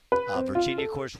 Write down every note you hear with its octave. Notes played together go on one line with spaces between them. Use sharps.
B4
C4
F4
A4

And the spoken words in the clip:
Uh, Virginia, of course,